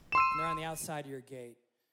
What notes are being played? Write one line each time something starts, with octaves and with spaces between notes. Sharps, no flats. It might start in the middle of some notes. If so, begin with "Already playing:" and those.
C6 E6 D#7 E7